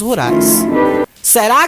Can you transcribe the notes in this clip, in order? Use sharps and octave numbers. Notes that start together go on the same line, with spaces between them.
D#3 F3 A3 C#4 E4 F4
C4 D4 D#4 G4 A4 B4